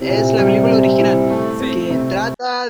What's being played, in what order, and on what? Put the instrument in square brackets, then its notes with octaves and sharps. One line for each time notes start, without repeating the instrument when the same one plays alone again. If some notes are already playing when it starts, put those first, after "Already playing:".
Already playing: [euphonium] C3 [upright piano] C4 E4
[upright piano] A#2
G3
C4
E4
A3
C4
C3